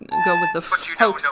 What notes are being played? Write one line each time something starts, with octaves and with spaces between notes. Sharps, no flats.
A5